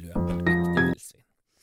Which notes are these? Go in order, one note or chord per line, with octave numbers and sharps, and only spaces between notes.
F2
F3 A#6
C3 G#6